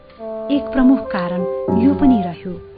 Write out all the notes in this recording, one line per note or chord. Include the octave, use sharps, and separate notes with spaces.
A3
C5
G4
F#2 G3
F5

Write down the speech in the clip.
एक प्रमुख कारण यो पनि रह्यो